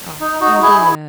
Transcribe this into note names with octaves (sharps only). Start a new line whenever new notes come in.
D#4
D#4 F#4
E4 G#4